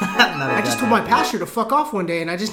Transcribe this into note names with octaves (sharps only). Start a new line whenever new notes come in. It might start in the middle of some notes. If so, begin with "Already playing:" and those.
Already playing: D#6
A3 C#4 F#4 A4
E6
C#4 E4 A4 D#6
C#4 E4 A4
B3 F#4 A4 D#6